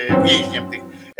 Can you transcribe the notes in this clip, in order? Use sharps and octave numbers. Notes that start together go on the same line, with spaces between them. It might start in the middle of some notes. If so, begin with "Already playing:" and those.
G2 E3 F#3 C4 C#4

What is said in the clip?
więźniem tych,